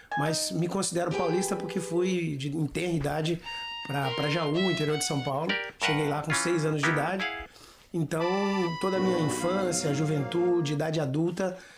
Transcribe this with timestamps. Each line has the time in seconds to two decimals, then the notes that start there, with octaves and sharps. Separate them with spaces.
0.11 G#5
0.26 D#4
1.11 G4 G#4 B4 G5
3.42 A#5
4.01 A#4 C6
4.54 E5
4.91 F#5
5.49 G4 A#4 D5
5.82 G2 A#4 B4 F#5
6.30 E3 C#4 F4
6.83 A#3 B3 D#4 E4 G4
7.20 E4 G#4 F5 F#5
8.20 A5 B5 D6
8.95 B1 G2 A#2 F#4
9.40 G#2 F#3 F5
10.17 A#3